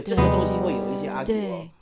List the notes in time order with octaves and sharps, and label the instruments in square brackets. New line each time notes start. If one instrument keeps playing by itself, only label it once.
[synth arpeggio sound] D#2 C3 F3 [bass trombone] G3 [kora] G#3 B3 D#4